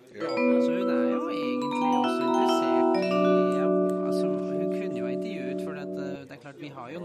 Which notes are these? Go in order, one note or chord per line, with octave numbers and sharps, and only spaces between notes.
E4 B4
C#5
B3 B4
B3
E4
D4
B3
B5
B3 A#5
G5
F#5
E4 F#4 E5
B5
A#5
F#4 G5
F#5
E4 E5
F#4
F#3 D5
E5
D4 D5
F#4